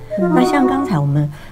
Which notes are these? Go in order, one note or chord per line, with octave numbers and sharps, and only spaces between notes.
D#5
F4
D#4
F#4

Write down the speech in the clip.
嗯、那像刚才我们